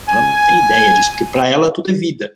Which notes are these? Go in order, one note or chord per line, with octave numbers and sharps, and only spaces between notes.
G#5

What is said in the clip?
Ela não tem ideia disso, porque para ela tudo é vida.